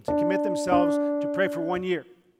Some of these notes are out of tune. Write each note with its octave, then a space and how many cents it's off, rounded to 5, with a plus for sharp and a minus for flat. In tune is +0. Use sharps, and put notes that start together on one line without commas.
D4 +5
D4 -15